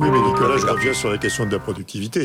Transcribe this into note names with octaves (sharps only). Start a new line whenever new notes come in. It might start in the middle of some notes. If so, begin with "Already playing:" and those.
C2 C3 G3 A#5
C6
A#5
D#6
C#6
D#6
A#6
C7
A#6